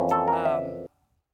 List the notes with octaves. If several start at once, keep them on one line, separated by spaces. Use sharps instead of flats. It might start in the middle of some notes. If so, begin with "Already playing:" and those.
Already playing: F2 E3 A#3 C#4
A4
A#4
E5